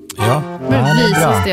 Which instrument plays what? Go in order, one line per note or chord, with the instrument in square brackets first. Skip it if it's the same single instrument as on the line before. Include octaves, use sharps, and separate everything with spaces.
[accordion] F3 F#4 G4 A#5 D6
F3
F2 C3
A#5 F#6
G#2 A4 F#5 G5 G6
A4 F5 B5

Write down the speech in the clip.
Ja, Men Ja, det är visaste bra.